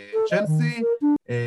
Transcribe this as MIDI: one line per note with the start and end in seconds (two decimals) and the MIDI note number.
0.13 0.26 69
0.31 0.43 75
0.46 0.68 51
0.81 0.93 70
1.01 1.14 62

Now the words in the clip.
צ'לסי, אמ,